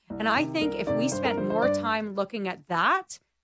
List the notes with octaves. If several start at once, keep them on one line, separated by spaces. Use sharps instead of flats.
C2
C3 D#3
C2 A#4
C3 D#3 D5
G2 C5
A#4
D3 F3 C5
C5
G2 D5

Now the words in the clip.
And I think if we spent more time looking at that,